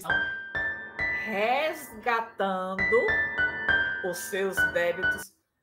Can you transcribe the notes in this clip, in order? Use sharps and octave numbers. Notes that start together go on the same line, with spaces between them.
G6
A6
B6
B6
A6
F#6
G6
F#6
F#6